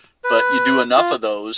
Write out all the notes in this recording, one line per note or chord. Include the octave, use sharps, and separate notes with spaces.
B4
F4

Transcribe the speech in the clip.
But you do enough of those.